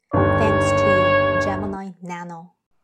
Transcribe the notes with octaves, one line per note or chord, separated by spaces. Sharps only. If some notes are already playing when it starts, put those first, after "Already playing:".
G1 D#2 C#5